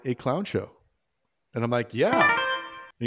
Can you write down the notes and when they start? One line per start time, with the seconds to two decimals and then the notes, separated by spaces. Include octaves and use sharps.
2.13 E4
2.21 D5
2.29 A#4
2.37 C5